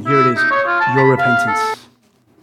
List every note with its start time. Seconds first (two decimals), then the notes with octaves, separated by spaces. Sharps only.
0.06 E4
0.37 D#4
0.51 C#5
0.67 F4
0.80 A5
0.97 B5
1.18 F5
1.47 A4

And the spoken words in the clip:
Here it is your repentance.